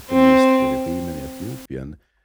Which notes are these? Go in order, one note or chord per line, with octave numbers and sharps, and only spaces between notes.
C4